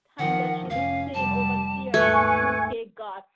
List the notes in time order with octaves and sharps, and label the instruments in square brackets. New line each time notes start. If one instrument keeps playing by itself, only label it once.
[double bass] D#3 F3 [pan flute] F#5
[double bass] F1 C#4 [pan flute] F5
[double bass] F1 G3 [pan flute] A5
[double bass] D#2 G#2 [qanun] A3 [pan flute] B4 [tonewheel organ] G#5 C#6